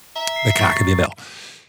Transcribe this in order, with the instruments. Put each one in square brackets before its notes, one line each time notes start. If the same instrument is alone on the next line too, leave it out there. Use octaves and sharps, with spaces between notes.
[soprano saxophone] E5 [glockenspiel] A#5
[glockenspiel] C7
C#6 A6